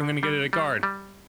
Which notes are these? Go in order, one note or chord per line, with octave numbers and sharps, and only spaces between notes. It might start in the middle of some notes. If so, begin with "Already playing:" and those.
Already playing: D3
G3
G3
G3